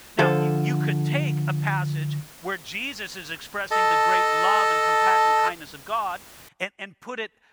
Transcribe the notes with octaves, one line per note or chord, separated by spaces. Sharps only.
D3 F3 A4
A4 D#5 A5